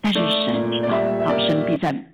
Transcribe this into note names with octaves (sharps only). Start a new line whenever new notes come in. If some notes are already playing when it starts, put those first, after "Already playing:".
A3 D5
A#2
D5
G3 E5
E5
A#3 D5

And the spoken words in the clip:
但是神知道，啊，神必在